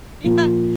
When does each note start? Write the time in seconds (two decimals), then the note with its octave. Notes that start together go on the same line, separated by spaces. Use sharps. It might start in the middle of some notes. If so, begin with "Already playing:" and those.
0.24 A#2 F3 A#3 F4